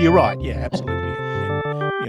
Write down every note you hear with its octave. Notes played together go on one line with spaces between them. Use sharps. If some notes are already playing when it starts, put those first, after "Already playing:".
Already playing: F2 D5
C3
C3
D2
C3
C3
F2 A4
C3
C3
G2
D3
D3
G4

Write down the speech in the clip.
you're right. Yeah, absolutely. And, and you